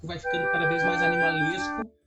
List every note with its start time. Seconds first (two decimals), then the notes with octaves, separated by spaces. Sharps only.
0.23 B4 G5 G6
0.43 G4
0.61 B4
0.80 D4
0.99 B4
1.18 D4
1.38 D4
1.56 D4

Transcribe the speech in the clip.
tu vai ficando cada vez mais animalesco,